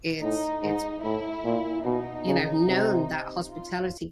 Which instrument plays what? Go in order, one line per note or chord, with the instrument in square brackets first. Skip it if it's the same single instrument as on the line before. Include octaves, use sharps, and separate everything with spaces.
[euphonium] A2 [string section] D#4
[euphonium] G#2 [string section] D#4
[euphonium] A2 [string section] E4
[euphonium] A#2
[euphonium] B2 [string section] D#4
[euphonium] C#3
C3
[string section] F4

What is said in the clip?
it's it's you know known that hospitality